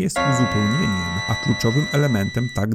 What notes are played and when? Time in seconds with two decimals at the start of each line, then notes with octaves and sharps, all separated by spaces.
0.16 F2 C#5 F5 B6